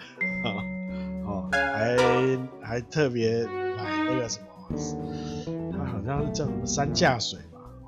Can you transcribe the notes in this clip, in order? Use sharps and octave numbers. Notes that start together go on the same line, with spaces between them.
F#3 C7
C#3 F5 G#5 F#6 G#6
G#2 A#4 B5 D6
F#4
D#4
D#2 D3
E3
F2 G3
D1 B1 A3
A#1 B2 G3 A#3
B1 F2 A#2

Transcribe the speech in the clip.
哈，哦，还还特别买那个什么，它好像是叫什么三价水吧，